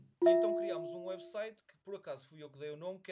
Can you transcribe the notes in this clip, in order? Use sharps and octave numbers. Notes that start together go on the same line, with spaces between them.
F4 E5